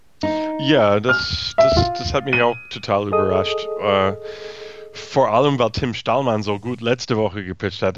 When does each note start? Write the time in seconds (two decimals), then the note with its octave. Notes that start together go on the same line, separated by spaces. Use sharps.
0.23 D#4
1.09 F6
1.58 E5
1.77 F4
2.33 D#7
3.12 G#4 A4 D#5 D#6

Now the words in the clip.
Ja, das, das, das hat mich auch total überrascht. Uh, vor allem, weil Tim Stallmann so gut letzte Woche gepitcht hat.